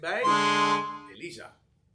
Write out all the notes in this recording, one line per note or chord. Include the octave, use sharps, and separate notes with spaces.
D3 G#3 C6